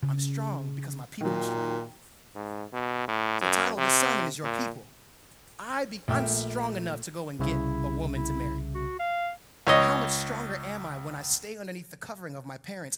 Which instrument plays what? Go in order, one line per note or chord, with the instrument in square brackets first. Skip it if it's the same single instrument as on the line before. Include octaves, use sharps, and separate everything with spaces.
[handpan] C#3
[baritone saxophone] A#2 [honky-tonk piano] D#3 F#3
[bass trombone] G#2
B2
A2
F#2
C3
A#2
[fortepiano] A#1 A3 E5 G5 F6
[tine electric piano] C2 C#3 E5 [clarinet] E4
[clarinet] E4
F#4
F5
[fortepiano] C#2 C#5 D#5